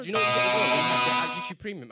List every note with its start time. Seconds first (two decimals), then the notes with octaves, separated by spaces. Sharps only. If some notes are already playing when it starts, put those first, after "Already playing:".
0.15 B3 D#5